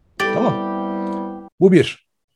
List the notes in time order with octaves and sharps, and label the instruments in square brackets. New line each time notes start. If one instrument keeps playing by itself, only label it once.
[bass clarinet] G3 [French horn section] B3 C4 E4 [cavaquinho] G4 [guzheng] D5